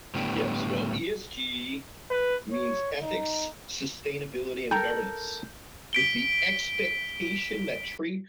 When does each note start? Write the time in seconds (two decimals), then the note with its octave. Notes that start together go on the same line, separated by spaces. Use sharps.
0.15 A2 D3 G3 B3 G5
2.10 B4
2.52 C#5
3.01 D#4
4.71 A4 A#4 G5 A#5 G6
5.93 B6 D7 G7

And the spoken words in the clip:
Yes. Well, ESG means ethics, sustainability, and governance, with the expectation that trade